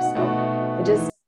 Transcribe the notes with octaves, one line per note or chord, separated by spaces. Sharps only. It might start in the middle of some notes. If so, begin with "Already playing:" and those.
Already playing: B2 A3 D#4 F#4 F#5
B2 A3 D#4 F#4
E3 A3 D#4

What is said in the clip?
So I just,